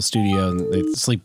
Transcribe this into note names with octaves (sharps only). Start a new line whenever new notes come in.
G5
D#6
A4
A4
D#4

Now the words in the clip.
studio and they sleep